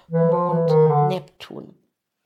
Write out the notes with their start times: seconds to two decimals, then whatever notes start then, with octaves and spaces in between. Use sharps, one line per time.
0.11 E3
0.30 F3
0.50 E3
0.68 D#3
0.88 D3